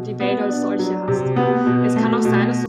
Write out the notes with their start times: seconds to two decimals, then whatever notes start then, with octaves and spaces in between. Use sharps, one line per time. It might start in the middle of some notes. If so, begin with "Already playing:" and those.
Already playing: B2
0.20 B3
0.49 D4
0.79 F#3
1.08 C3
1.36 B3
1.66 B2
1.96 A3
2.25 B2